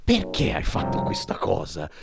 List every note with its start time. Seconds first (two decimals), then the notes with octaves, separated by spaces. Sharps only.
0.12 B1 F#2
0.77 C2 F2 C#3 C#5 G5 A#5